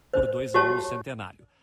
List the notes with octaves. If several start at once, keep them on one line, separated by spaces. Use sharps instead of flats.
C5
F#4 G4 C#5 A5